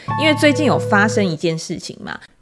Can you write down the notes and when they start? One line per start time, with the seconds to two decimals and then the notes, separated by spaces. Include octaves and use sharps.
0.08 A2 D3 F#3 A5 C#6
0.51 B4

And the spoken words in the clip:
因为最近有发生一件事情嘛。